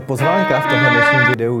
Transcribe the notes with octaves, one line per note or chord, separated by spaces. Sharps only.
D#4
D4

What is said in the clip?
pozvánka v tomhle dnešním videu